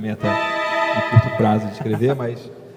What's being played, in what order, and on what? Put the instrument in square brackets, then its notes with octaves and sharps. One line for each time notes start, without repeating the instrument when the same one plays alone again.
[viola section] E4 D#5 A5 [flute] E5